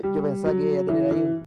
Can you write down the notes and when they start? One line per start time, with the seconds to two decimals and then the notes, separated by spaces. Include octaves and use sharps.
0.03 G3
0.46 F#3
0.89 E3
1.11 E3